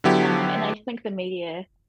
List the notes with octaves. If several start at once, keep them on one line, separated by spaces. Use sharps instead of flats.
D3 F#3 B3 E4 G4